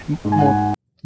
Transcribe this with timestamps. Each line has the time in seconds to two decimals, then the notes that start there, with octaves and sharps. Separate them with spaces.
0.25 G#2
0.32 G#5
0.39 F#5
0.46 G#5